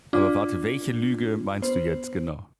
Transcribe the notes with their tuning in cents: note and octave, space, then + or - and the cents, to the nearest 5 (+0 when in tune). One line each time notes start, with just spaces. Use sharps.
D4 +0 F4 +10
B3 +0 C5 +0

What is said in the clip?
Aber warte, welche Lüge meinst du jetzt genau?